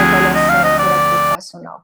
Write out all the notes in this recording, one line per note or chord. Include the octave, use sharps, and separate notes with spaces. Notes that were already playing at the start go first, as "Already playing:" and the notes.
Already playing: D2 D3 F3 C4 G#4
D#5
F5
D#5
D5